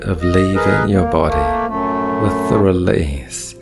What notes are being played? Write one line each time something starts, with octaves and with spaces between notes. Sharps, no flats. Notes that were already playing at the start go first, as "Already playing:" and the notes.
D#5
G#4 A#4 B4 D#5
A#3
A3 A#3
F#2 A3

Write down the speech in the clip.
of leaving your body with the release